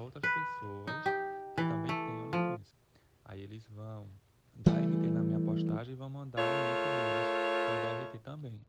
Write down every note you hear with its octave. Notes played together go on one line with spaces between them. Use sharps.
B4
D#4
G4
E3
A3
F3
E3 G3 A3
A3 F4 A#4 C#5